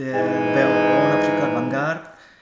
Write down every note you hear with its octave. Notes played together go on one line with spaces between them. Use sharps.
G#2 E3 G#3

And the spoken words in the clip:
je VOO, například Vanguard